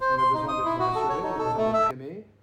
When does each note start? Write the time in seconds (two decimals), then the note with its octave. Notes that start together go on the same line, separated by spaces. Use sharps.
0.01 C5
0.18 C6
0.34 D#4
0.48 D#6
0.65 E4
0.79 F#4
0.95 A4
1.10 C#5
1.23 D#4
1.39 A4
1.58 A3
1.73 E5